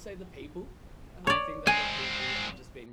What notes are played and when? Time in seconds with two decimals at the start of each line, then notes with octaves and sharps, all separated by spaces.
1.27 C#5 D5
1.67 G#3 C4 G#5